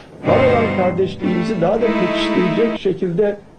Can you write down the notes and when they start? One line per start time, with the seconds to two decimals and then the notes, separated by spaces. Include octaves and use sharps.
0.24 D2 G2 B2 G3 D#4 C5
1.19 G3 A3
1.78 G#3 A3 D#4 E4